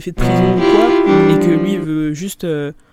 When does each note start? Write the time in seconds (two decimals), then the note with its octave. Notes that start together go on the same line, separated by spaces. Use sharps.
0.18 B2 F3 F#3
0.60 E4 F4 G4
1.05 E3 G3 D4
1.36 F3